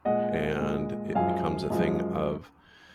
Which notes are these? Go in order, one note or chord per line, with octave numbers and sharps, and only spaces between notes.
A#2 G#3 D#5 F#5
A#2 G#3
F#2 F3 G#3 F5 G#5
F#2 F3 G#3